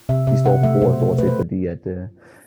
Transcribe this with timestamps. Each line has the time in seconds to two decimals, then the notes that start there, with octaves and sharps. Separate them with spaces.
0.09 C3 E5
0.27 C3 E5
0.45 C3 F#5
0.63 A3 E5
0.82 B2 C5
1.00 A3
1.18 A3 B4
1.27 C5